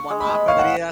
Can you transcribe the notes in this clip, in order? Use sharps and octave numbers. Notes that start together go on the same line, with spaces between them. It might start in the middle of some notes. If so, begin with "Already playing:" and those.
Already playing: C#6
G#3
B5
G#3
C#5 F5
F#5